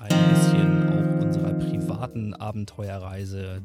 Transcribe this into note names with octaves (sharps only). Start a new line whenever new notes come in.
D#3 F3 C4